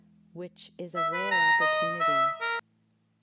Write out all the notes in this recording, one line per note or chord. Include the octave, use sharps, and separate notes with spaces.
E5
B4
A#5
D#5
E5
A#4